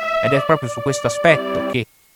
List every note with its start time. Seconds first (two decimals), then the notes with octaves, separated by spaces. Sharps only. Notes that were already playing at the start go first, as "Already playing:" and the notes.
Already playing: E5
0.42 D5
1.24 G3 C4 E4